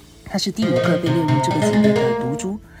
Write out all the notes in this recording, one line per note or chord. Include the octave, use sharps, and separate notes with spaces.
F3
D#3
F3
C3
C3
G3
G#3
G#3
G#3
A#3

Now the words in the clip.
它是第五个被列入这个级别的毒株，